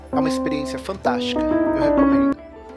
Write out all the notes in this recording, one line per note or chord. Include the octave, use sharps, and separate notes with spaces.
C4
B3
D#4
E4
D#4
D4
C#4
C#4